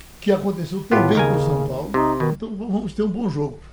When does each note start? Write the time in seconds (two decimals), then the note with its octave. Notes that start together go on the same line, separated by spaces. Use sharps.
0.92 A2 B3 F4 G4
1.15 D#2 C#3 A#4 G#5
1.94 C3 D#4
2.20 B2 D#3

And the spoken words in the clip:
que aconteceu também com o São Paulo. Então vamos ter um bom jogo.